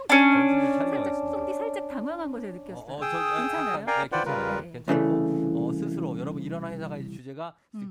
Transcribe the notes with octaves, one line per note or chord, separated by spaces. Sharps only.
C#4 D4
G#4 G5 D#6 E6
A#4 D5 F5 G5 G#5 A#5
F4 B4 C5 D5 F#5 G5
C#3 G3 F4 A#4 B4
C2 C#3 E3 A3